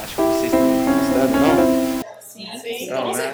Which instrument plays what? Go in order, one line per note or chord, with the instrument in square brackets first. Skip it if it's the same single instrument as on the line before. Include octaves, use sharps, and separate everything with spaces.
[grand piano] E4 G4
C4 E4
C#4
C4
C#4
F4
C4 E4